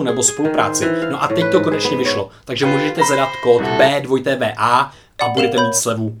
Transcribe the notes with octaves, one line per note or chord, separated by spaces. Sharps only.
G#4
G#4
D#3
C5
E3
F5
A2
B4
G#2
G#4
B3
C#5
F4 G4 B4
C5 B5 A#6
C2 C3 F#4 A4
D5 F#5 B5
A#4 F5 E7 F7
C#5 B5 G6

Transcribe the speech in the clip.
nebo spolupráci. No a teď to konečně vyšlo, takže můžete zadat kód B2TVA a budete mít slevu